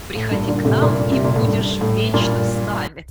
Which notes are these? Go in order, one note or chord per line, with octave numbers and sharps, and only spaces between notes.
A2
G2 A#2
A#2 D3
A2 C3
G2 A#2
C3
A#2
A2
G2
A2
G2 A#2